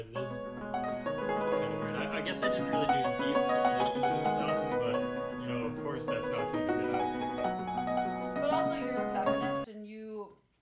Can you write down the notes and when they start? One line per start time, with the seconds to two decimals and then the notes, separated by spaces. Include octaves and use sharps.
0.15 G#3 C#5
0.30 B3
0.46 B2
0.61 G#3
0.74 B2 F#5
0.84 D#5
0.91 B2
1.06 D#3 C#5
1.18 G#3 B4
1.29 G#4
1.36 G#3 B4
1.47 B4
1.52 D#3 C#5
1.67 D#3
1.82 G#3
1.97 G#3
2.12 G#3
2.28 C#3
2.43 B3 D#5
2.59 C#3
2.73 C#3 G#5
2.89 B3 F#5
3.04 B3 C#5
3.19 C#3 B4
3.35 B3 C#5
3.49 B3 D#5
3.65 B3 F#5
3.80 B3 G#5
3.95 B3
4.03 F#5
4.10 D#3
4.25 G#3 F#5
4.40 D#3
4.48 D#5
4.55 D#3
4.71 B3 B4
4.86 B2
4.94 C#5
5.02 B3
5.16 B3
5.31 B2
5.48 B2
5.62 D#3
5.77 D#3
5.92 B3
6.07 B3 C#5
6.23 B3 B4
6.38 B3 G#4
6.53 B3 D#4
6.69 B2 F#4
6.84 B2 B4
6.94 F#5
6.99 B2 G#5
7.14 B3
7.21 G#5
7.29 B3
7.38 D#5
7.44 F#3 F#5
7.59 F#3
7.67 G#5
7.74 B2 F#5
7.87 B3 D#5
7.97 F#5
8.05 F#3
8.21 B3
8.36 C#3 D#5
8.51 C#3 F#5
8.58 D#5
8.66 C#3
8.81 B3
8.97 G#3
9.11 B3
9.26 C#3 C#5
9.42 C#3